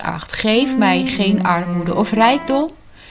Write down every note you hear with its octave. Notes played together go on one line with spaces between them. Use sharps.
C4
F#3
F3
E4